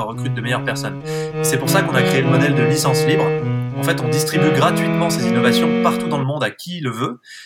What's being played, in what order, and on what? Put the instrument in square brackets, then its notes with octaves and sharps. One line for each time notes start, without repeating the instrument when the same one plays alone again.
[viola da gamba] B2
C#3
D#3
D#3
C#3 E3
D#3 F#3
C#3 E3
D#3
D#3
B2
C#3
D#3
D#3 F#3
E3 G#3
F#3 A#3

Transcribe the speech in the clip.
recrutent de meilleures personnes. C'est pour ça qu'on a créé le modèle de licence libre. En fait, on distribue gratuitement ces innovations partout dans le monde à qui le veut.